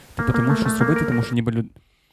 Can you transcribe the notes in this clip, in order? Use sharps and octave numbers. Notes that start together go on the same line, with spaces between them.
A#3
A#3
A3
A3
A#3
A#4
A#4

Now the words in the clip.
Типу, ти мусиш щось робити, тому що ніби люд...